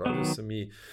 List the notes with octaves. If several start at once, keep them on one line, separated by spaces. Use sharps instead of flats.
D#3 F#3 B3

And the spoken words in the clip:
radio sam i,